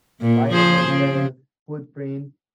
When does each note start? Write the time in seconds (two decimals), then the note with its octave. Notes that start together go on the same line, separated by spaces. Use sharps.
0.22 A#2
0.50 F3 G#4 C5
0.87 C#3